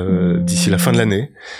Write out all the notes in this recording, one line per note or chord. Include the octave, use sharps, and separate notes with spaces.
F3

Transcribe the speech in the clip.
d'ici la fin de l'année.